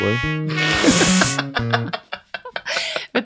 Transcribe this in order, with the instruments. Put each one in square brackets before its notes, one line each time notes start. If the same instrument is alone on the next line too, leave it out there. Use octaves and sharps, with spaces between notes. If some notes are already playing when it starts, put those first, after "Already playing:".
Already playing: [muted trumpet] C#4
[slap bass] D#3
[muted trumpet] F#4
[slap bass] F3 [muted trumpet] F#4
[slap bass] F#3
C#3
A#2